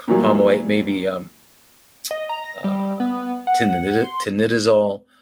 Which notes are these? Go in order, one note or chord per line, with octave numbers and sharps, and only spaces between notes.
A#2 D#3 E3 F#3 G3
D#5
A#5
A#6
G3
B3
F#5
C6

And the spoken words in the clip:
pamoate maybe um uh tinidazole